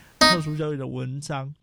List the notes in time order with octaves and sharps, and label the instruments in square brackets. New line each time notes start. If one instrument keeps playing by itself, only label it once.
[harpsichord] D#4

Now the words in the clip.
特殊教育的文章。